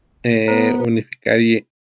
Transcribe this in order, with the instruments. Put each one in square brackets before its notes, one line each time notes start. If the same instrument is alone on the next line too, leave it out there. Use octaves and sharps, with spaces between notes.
[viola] B3 [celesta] C5 A#5